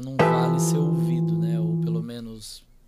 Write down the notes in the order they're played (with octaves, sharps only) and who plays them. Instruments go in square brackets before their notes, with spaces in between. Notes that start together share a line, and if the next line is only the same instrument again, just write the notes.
[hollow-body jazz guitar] E3 F3 G4 A4 B4 E5